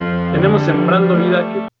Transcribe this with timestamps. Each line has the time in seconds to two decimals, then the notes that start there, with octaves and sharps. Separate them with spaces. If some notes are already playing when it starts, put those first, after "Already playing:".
Already playing: F2 F3
0.33 D3 G3
0.74 F3
1.14 A3